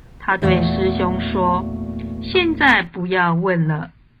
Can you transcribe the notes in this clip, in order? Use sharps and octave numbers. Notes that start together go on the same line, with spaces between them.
E2 A#2 A3 F#4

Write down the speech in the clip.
他对师兄说：“现在不要问了。”